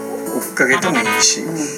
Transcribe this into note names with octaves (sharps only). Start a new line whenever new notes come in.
F3 G#3
F#3 A#3
A#3 D4
B3 D#4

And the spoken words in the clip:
追っかけてもいいし、